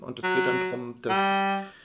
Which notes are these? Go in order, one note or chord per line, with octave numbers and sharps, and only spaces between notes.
F#3
G3